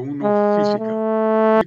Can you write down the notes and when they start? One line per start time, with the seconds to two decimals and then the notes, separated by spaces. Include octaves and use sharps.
0.23 G#3
0.78 A3